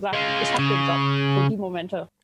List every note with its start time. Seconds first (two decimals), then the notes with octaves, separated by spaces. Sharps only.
0.13 G#3 F4
0.59 C#3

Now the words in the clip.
sagt, ich habe den Job. So die Momente.